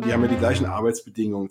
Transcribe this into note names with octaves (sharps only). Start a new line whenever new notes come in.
A3
F#2
G#3
C4
F#2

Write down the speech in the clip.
Die haben ja die gleichen Arbeitsbedingungen.